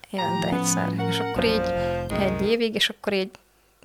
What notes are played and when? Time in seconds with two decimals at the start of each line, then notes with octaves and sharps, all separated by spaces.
0.19 A2 F3 G4 A#5
0.52 B3 C#4
0.99 A#4 F#5
1.36 A#1 F#2 A#2 F3 D5
1.75 F1 C5 G6
2.10 C2 F#2 A2 D#3 G#3 G#4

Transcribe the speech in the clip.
Évente mm. egyszer. És akkor így egy évig, és akkor így